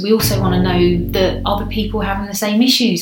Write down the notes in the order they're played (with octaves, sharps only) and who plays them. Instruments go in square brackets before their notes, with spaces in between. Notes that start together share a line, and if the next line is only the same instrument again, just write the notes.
[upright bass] F#1 A#2